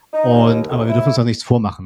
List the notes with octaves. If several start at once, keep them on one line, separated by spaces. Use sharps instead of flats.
D#4
D#2
D2
E4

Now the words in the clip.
Und aber wir dürfen uns da nichts vormachen.